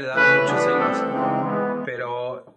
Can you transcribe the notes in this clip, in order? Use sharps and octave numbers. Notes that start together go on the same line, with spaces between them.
C#3 E3 A3 C#4 B4
E3 G3 B3 D4
E3 A3 C4 A4
C#3 E3 G#3 C4 D#4
E3 G#3 B3